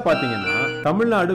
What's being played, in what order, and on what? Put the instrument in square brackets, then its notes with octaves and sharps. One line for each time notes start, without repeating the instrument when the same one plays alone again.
[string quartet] G5 E6 F6
[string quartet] D#3 F#6 [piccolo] D7